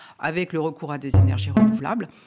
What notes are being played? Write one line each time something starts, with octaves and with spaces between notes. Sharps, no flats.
G2
A3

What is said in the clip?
avec le recours à des énergies renouvelables.